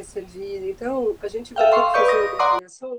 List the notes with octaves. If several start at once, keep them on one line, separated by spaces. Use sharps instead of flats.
A4 E5 F5 G5
F5 C6 C#6
B4 D5 D#5 C#6 G6
D#6 A#6
D5 F#5 A#5 C6 D6 D#6